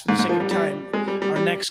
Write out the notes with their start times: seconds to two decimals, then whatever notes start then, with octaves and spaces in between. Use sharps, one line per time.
0.08 G#2
0.19 G#2
0.29 F3
0.40 G3
0.51 G3
0.93 G#3
1.08 G3
1.22 G3
1.36 G3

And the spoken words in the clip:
for the sake of time our next